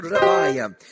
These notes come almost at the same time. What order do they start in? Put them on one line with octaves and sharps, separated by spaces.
C5 D#5 G4